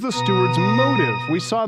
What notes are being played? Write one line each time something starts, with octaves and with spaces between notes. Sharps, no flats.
B2 B3 A#5 D#6 A#6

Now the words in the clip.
the steward's motive. We saw